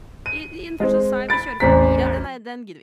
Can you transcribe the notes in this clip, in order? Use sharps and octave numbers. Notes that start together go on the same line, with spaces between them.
D#7
G#3 C4
B5 A6 D7
A1 E2 C4 A#5 B6